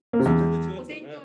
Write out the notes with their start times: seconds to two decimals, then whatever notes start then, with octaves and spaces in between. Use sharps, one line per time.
0.13 A#3
0.19 C3
0.26 E2